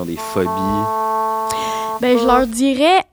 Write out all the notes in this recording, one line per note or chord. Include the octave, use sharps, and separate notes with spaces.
A3
A3
A#3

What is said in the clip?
ont des phobies? Ben, je leur dirais,